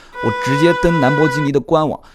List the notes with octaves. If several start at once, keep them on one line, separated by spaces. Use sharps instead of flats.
B4
B4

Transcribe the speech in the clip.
我直接登兰博基尼的官网，